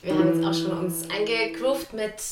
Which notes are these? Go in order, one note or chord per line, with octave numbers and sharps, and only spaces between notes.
D#3
E3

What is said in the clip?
Wir haben jetzt auch schon uns eingegroovt mit